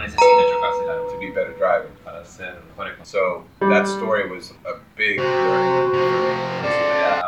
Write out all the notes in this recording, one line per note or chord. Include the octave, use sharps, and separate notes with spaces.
B4 A#5
G3
C3 F#4 C5
C3 F3
A4 C5 D5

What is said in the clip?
necesita chocarse el árbol to be better driving. para ser mejores. So that story was a big learning for me. Con esa historia